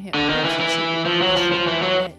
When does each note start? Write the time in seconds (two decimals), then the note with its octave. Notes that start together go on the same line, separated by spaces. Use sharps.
0.14 D3
0.29 D#3
0.45 E3
0.60 E3
1.06 F3
1.22 F#3
1.37 F3
1.52 F3
1.67 E3
1.82 F#3